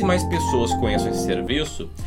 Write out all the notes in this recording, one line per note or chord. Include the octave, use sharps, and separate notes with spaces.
F1 F2 C3 D#3 G5
A5
A#5
A5
G5
C2 C3 F3 F5
F5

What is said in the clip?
e mais pessoas conheçam esse serviço,